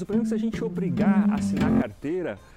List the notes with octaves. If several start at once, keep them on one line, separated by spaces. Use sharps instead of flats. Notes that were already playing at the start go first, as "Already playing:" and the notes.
A3
F3
G3 G#3
G2
F1 E2